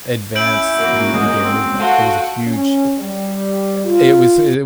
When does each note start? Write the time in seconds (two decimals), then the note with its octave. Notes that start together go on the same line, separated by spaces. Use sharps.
0.35 C#4 E4 G6 D7 F#7
0.78 A#3 C#4 F#4
1.14 G#3 D#5
1.44 C4
1.80 F#4 A4 F5 F#5 C6
2.46 C#4
2.98 G3
3.84 F4